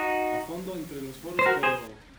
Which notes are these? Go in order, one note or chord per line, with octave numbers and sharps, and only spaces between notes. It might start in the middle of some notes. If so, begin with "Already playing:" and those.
Already playing: D#4 F#4
C5
F#4 A#4
G#4 C5